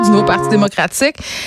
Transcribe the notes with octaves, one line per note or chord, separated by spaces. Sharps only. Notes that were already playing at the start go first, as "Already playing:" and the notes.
Already playing: F4
C#3
C#3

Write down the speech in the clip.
du nouveau Parti démocratique.